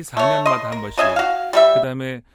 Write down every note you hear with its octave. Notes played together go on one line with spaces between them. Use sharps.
A3 C#5
D#5 C6
A#4
C#3 D#5 E5 G#5
F#4 F5
G3 A3 E5